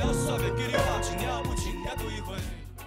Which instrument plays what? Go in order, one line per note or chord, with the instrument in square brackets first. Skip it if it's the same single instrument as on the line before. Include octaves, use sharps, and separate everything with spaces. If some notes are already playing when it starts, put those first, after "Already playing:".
[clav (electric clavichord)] D2 C4 [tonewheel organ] A#2 [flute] A#4
[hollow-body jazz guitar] F4 C#5 [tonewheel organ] F5 A#5 [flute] B5
[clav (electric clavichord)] A4 [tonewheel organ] A#5
[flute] A5